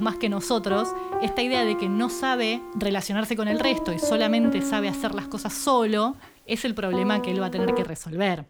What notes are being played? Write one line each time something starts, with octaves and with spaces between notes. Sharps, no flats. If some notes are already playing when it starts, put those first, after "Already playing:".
Already playing: F4
F#4
G4
F4
D#4
E4
D4
C#4
B3
A#3
B3